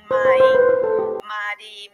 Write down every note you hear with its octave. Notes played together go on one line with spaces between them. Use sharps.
C5
C5
C5
B4
C5
A4
G4